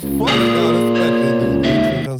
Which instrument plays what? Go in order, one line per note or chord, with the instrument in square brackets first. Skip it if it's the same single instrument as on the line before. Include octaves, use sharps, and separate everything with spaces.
[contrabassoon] C#2
[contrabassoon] A#2 [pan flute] G#4
[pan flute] C#5
[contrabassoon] C#2
[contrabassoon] D#2 [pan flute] E5